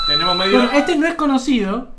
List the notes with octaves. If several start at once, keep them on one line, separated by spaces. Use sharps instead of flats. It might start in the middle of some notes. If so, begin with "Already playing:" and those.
Already playing: E6
D#6
B5
G5
F#5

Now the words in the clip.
tenemos medio- Bueno, este no es conocido.